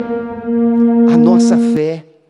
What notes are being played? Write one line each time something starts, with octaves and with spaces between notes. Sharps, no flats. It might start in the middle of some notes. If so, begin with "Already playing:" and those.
Already playing: A#3
A#3